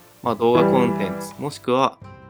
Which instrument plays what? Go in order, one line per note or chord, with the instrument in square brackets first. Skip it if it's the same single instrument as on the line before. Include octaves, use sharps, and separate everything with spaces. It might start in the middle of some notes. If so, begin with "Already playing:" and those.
[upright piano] E3 G3